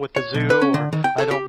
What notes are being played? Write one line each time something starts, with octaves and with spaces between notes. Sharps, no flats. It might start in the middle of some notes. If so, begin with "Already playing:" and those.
C#5
B1
B4
C#4
D3
D#3
G5
A4
G4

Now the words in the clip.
with the zoo or I don't